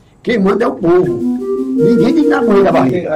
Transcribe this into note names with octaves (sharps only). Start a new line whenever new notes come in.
F4
B3
G4
C4
A#4
E4
A#4
B3
C4